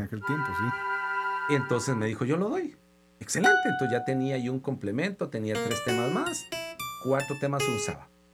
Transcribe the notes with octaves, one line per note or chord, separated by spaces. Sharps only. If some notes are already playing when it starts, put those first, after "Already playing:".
G4 A5 B5 F6
F#5 F#6
A#3
D5
F#4
A#5
E4
D6
A5
G#4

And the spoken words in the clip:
aquel tiempo, sí. Y entonces me dijo, yo lo doy. Excelente. Entonces ya tenía yo un complemento, tenía tres temas más, cuatro temas un sábado.